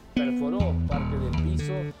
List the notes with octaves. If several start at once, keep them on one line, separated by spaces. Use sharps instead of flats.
B3
E2
D#1
D#2
D3